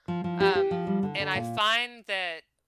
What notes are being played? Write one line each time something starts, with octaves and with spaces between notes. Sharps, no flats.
F3
F3
G4
G4
F3
G3
D3
D3
A#2